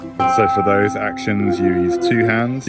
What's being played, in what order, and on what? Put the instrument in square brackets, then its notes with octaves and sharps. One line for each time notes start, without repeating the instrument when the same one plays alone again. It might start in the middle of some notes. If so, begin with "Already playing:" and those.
[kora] C4
[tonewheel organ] F4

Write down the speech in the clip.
So for those actions, you use two hands.